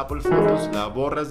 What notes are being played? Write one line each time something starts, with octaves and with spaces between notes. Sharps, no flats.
F#4
E3
G#3
D#4